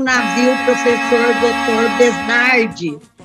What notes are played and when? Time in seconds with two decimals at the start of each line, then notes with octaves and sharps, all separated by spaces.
0.14 A#3 C#4 E6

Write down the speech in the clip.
navio professor Dr. Besnardi,